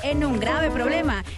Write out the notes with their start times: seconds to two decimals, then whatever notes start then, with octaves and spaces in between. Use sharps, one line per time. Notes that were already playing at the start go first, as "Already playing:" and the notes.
Already playing: D#5
0.11 C#3
0.30 B3
0.48 D#4 D#5
0.66 B3
0.85 D#4 C#5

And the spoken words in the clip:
en un grave problema.